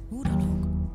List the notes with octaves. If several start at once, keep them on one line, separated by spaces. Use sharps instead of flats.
D#2 F#3